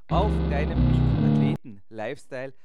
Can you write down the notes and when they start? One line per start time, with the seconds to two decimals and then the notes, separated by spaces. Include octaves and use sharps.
0.11 C#2 E3
0.74 B1 B2 D#3
1.12 A2 D3 A3